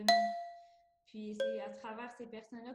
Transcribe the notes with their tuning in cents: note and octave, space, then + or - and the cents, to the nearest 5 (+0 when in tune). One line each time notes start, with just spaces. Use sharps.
F5 -20
C#5 -45